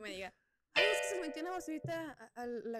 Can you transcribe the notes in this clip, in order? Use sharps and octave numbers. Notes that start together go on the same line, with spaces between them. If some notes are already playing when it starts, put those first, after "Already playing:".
B4 D5 D#5 F5 A5